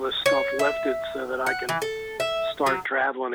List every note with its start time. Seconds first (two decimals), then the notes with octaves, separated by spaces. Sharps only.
0.26 C#5
0.59 E5
1.46 F#5
1.69 E3
1.82 A4
2.20 E5
2.66 F#3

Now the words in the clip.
this stuff lifted so that I can start traveling